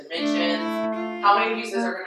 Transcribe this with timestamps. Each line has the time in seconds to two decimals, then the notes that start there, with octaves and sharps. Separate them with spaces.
0.16 A3 D4
0.57 E4
0.95 F4
1.74 A#3